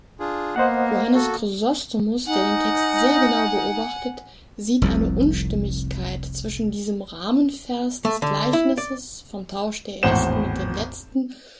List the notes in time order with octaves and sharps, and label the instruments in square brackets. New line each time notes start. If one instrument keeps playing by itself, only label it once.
[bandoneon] D4 F4 G#4
[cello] A#3 [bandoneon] B3 [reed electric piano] C5 D#5 F#5
[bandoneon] F#4 A4
[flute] D#4 [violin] F#5 G#5
[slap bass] F1 C2 F2
[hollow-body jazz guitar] A3
D3
E4
D5
[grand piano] G#1 E2 A2 C5 F#5 E7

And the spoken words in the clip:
Johannes Chrysostomus, der den Text sehr genau beobachtet, sieht eine Unstimmigkeit zwischen diesem Rahmenvers des Gleichnisses vom Tausch der Ersten mit den Letzten